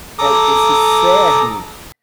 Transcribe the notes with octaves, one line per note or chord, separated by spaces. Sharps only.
A4 A#5 D6 D#6